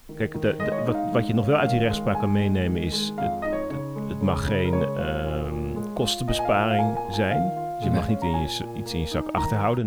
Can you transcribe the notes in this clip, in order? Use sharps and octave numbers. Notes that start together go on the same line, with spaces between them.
D#3
D#3
G#3 D#5
C#5
D#5
D#4
F5
G#2
C#4
D#3 F5
G#3
G#2 G#5
G#2
D#3
G#3
F2 F5
D#4 D#5
C#5
C#3 C#5
G#3
C#3
C#3
A#4
G#3 C#5
F4
A#2
A#2
G#3
F4
A#2 D#5
G#5
F5
A#2
F5
A#3 G#5
G#5
F4
G#5
D#3 F5
F4
G#3
C#4
A#5
A#2 G#5
A#2
A#3
D#4
D#3 A#5